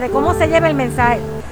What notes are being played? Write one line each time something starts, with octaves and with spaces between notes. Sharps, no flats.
G4
A3 A4
D3
D3
A3
A3 A4